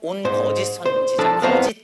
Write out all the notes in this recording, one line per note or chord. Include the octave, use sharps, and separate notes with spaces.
G#2 C5
C5
F#2 F3 D4 A4 A5
F2 A2 F#3 B3 C5 F5